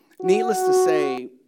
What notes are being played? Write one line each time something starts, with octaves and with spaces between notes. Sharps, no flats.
F#4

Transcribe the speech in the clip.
Needless to say,